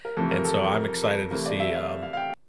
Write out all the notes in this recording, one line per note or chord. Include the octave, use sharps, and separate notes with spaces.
A#4
F2 C3 E3 A3 A4
A#4
A4
A#4
A4
C3 E3 A3 A#4
D5
E5
F5
F5
F5
G5